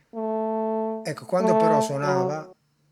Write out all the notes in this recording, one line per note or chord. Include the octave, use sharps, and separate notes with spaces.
A3
A3
F#3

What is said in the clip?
Ecco, quando però suonava